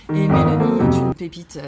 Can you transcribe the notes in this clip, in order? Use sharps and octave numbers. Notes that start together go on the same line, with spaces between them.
D#3
G#1 F2 A#4 D#6
G#1 D#2
A#3 C4 A4
F2 C3 F#3